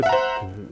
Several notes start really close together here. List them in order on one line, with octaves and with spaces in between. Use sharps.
E5 F#5 A#5 C5